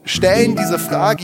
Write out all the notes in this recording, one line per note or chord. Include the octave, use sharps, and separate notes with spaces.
E2 A#2
C#3 G3 A3
E3 E5 F#5
D3 D#5 E5